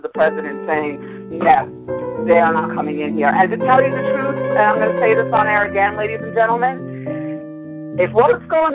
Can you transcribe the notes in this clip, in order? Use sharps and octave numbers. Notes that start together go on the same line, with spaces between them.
G3 A4
G3
B1
G3
B1
B1
B1 C5
B4
A2 A#4
B4
F3
F3
A2
F3
C3 C5
C#5
C5
C#5
G#3 C5
C#5
C5
C#5
C3 C5
C#5
C5
C#5
G#3 C5
C#5
C5
F3 C#5
C5
C#5
C5
C3 C#5
C5
F2 D5
F2
F#1
F3
F3
C3
D#3 D5
D#3
D#3
F1
E2